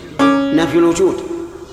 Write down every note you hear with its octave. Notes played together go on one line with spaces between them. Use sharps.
C#4 D6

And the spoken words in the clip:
نفي الوجود.